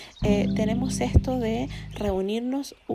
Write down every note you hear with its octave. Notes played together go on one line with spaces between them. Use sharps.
G#1 C3 G3